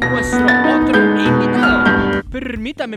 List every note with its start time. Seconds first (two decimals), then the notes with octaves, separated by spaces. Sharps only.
0.02 B2 A#6
0.32 B3
0.48 A6
0.64 D#4
0.93 G#3 G6
1.25 B2
1.55 B3
1.63 F6
1.85 G2 G6